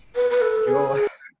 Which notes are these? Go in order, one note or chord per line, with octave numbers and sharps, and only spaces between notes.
B4
B4
A4
G#4